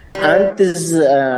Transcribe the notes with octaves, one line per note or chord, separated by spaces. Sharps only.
G3